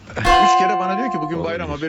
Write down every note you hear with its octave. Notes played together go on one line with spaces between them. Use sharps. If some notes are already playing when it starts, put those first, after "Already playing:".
F4 C5 F#5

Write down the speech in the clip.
Üç kere bana diyor ki bugün bayram Olabilir.